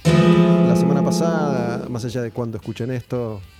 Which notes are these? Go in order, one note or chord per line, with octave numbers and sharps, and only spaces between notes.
E3 F3 G#3 A3